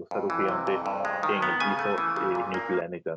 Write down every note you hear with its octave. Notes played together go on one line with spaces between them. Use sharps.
F2
E3
C3
F2
G2
G#3
D#3
B3
C#3 G#5
A3
E3
C#3
A#2
A#3